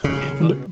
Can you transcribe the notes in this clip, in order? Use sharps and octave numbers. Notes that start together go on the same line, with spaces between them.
C#3